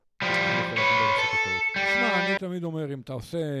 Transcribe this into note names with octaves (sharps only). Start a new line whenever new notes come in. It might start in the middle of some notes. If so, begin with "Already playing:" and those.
F3 G3
B4 C#5
A4
G3